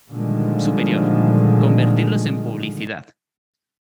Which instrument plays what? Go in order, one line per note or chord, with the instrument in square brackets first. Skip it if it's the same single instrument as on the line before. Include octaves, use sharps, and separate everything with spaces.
[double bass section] A#2 D3 D#3 F3 G3 G#3